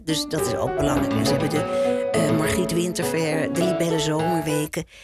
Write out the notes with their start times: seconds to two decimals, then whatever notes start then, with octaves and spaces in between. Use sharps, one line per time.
0.09 D4
0.38 F#2 G4
0.67 F#4
0.77 E4
0.87 D4
0.97 G2 C#4
1.11 A2
1.15 A3
1.26 C#3 B3
1.40 G3
1.56 F#3
1.85 B3
2.14 C#3 A3
2.29 B2 A3
2.43 C#3
3.02 C#3 B3
3.32 C#4
3.55 E3
3.60 D3 E4
3.90 A4
4.19 E3
4.49 B4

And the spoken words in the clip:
dus dat is ook belangrijk. En ze hebben de Margriet Winterver, de Libelle Zomerweken.